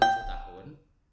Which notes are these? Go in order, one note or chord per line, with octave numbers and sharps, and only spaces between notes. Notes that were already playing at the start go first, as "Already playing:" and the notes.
G5